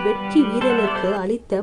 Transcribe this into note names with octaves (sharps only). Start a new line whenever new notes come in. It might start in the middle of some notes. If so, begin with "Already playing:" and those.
Already playing: B3 G4 B4
G3
G3
G3 A4 C5
F#5
E5
B3 D5
A4 C5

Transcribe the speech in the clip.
வெற்றி வீரனுக்கு அளித்த